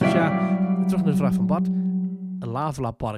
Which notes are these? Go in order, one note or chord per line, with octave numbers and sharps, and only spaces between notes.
F#3 G3 E4 D5 E5 F5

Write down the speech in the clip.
Dus ja, terug naar de vraag van Bart. Een Lavela park.